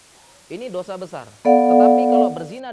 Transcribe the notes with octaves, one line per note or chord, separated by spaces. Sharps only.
B3 A4 D5 F5 F#5